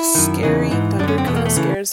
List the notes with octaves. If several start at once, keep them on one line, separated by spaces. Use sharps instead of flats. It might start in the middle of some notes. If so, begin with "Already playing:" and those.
Already playing: E4
F#2 D#3
E2 C#3 E3 D#4
G#2 E3
F#2 D3 C#4 D4
C4
E2 B2 B3
A#3
A3
C#3 E3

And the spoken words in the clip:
scary. Thunder kind of scares